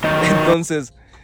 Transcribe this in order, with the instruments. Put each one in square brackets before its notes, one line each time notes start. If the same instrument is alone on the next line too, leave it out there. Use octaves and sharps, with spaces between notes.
[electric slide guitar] D#3 F#3 D#4 D#5